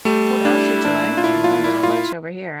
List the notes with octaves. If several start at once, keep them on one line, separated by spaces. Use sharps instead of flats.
G3 A3
D4 E4
A#2 D4
F4
A#2 E4
F4
A#2 E4
F4